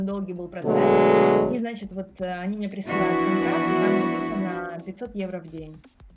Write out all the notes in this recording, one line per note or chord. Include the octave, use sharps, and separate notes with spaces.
B2 D3 F#3 G#3 A3
E3 F3 B3 D4 E4 F#4